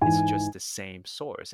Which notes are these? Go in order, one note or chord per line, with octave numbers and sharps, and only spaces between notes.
G#2 E3 G#5